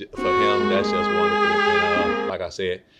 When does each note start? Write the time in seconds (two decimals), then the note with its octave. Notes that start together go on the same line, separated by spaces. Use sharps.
0.18 C4 F#4
0.40 A#3
0.60 G#3
0.81 G#3 G#4
1.96 C4
2.07 A#3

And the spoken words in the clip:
for him. That's just wonderful. And uh, like I said,